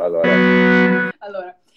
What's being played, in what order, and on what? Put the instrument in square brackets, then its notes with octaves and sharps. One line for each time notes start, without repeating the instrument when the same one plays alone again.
[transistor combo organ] F#3 B3